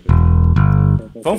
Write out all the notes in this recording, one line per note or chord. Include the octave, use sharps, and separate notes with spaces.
E1
G1